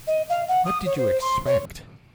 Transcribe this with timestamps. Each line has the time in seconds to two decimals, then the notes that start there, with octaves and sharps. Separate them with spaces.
0.07 D#5
0.29 F5
0.48 F#5
0.65 D#6
0.85 C#5
0.98 C5
1.21 C6
1.46 C#5